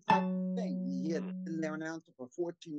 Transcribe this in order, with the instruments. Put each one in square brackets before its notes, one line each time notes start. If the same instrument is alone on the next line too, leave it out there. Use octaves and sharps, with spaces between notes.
[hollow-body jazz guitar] F#3 A5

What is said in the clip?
type of thing. He had Mm. been their announcer for 14